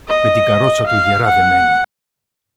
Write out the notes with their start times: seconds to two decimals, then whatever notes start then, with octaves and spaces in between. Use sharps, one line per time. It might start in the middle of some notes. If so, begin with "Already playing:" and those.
0.08 D#5
0.87 F5
1.27 F#5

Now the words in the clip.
με την καρότσα του γερά δεμένη.